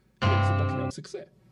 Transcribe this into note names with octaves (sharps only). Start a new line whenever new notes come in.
G2 C3 C4